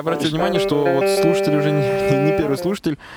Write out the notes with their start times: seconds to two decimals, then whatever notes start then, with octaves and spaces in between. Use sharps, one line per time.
0.07 D3
0.39 F3
0.54 G3
0.70 D#3
0.85 F3
1.01 G3
1.17 G3
2.42 G#3
2.50 G3
2.57 F3